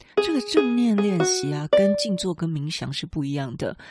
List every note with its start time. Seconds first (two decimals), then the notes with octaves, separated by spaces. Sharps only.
0.17 G#4
0.57 G#4
0.98 G#4
1.20 F#4
1.73 D5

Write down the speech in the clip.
这个正念练习啊，跟静坐跟冥想是不一样的。